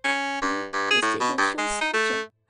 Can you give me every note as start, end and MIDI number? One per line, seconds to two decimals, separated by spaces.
0.04 0.38 61
0.42 0.67 43
0.73 0.87 43
0.91 1.02 68
1.02 1.13 45
1.20 1.32 47
1.38 1.50 43
1.58 1.78 56
1.81 1.89 63
1.93 2.21 57